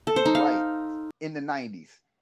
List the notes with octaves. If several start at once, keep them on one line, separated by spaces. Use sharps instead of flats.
A4
C5
D#4
F5